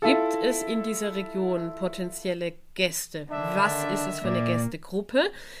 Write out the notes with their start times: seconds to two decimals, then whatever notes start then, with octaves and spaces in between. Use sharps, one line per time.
0.02 E4 F4 A4
3.30 D3 D#3 D4 E5
4.24 A#2 A#3 D5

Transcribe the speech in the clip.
Gibt es in dieser Region potenzielle Gäste? Was ist es für eine Gästegruppe?